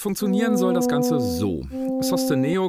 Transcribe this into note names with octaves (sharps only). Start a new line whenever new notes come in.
B3
C4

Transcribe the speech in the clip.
funktionieren soll das Ganze so. Sosteneo